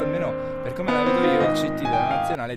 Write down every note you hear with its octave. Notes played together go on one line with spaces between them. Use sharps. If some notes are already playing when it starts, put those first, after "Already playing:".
Already playing: D#2 D#3 C4 D4
B3
C4
F4
G#1 G#2 D#3 D#5
G#5
G5
F5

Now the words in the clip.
almeno per come la vedo io il CT della nazionale